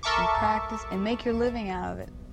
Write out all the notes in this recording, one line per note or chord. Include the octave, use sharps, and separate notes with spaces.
A4 A#4 E5 A5 C#6 D6